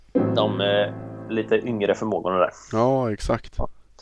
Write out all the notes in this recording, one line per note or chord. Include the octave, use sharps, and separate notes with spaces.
A1 A2 F#3 C4